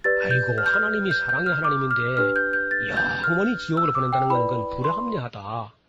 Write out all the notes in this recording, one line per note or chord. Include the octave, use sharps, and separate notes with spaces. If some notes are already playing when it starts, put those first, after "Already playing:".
G4 B4 D5 A6
G6
F6
G6
F6
G6
G6
F6
D6
F6
D4 G4 B4 F6
G6
G6
A6
G6
F6
E6
D6
G5
E4 B4 D5 B5
C6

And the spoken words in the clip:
아이고 하나님이 사랑의 하나님인데 영원히 지옥을 보낸다는 것은 그건 불합리하다.